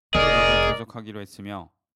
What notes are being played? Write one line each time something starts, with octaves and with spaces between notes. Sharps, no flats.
F1 G#4 A#4 D5 D#5